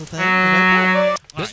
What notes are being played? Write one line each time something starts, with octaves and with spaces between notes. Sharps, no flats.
F#3
D5